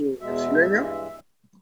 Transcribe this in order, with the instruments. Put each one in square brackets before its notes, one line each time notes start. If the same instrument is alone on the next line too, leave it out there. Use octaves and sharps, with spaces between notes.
[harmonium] E2 B2 G#3 E5
G2 E3 G#3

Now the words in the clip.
brasileño.